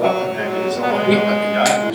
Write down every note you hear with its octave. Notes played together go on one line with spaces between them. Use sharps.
F#3
G#3
F#3
B3
G#3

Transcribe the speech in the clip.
leur première guérison en Oui. la prière, ou